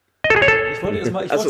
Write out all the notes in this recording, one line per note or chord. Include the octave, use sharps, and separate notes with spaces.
D#5
A4
G#4
C#5
A4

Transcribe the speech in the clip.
Ich wollte erst mal, ich so.